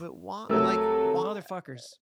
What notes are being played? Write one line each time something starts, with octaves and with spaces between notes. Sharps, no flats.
C2 C3 F#3 A3 A4 A#4 E6